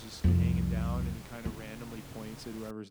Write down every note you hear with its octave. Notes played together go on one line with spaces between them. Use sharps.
C2 F2
C#3